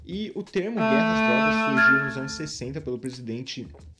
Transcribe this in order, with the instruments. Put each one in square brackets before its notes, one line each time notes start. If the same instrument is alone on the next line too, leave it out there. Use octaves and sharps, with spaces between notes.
[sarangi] A3
[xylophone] F6 G#6 A6